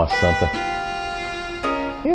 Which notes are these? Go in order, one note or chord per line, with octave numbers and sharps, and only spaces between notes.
G4 B4
F4
C#4 A#4 D#5